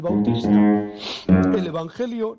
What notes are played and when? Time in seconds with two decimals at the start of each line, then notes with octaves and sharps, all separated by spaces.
0.09 G#2
0.27 A#2
0.44 G#2
1.29 F#2